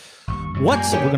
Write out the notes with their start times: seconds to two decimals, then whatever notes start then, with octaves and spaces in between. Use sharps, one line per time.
0.27 G1 D#2 C#6
0.54 F#2 A#2 G#3 C#6
0.68 G3 A#3 G#5
0.92 B3 C#4 G4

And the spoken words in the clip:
What's we're going